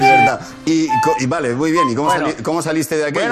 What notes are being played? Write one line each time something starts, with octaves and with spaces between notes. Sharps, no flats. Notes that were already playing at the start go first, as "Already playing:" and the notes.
G5
A5
C6
B5